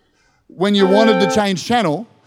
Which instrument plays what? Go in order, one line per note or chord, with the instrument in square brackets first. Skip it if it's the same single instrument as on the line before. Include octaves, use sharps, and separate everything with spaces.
[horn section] C4 G5 [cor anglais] A4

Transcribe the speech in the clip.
when you wanted to change channel,